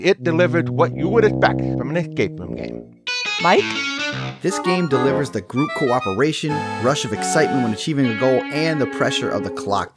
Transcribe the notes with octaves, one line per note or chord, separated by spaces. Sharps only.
B2
C2
D#3
A#1
B4
G#4
A4
A2
C#4
D4
C2
D4 G#4
F#4 A#5
F6
B3 D4 G#4
F2 F3 G#3
D6
E5
D#5
D#6
G#2 B3 A4 G#5 A5
F#3 C#4 F#5
C#4
C4 G#4 A4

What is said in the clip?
it delivered what you would expect from an escape room game. Mike? This game delivers the group cooperation, rush of excitement when achieving a goal, and the pressure of the clock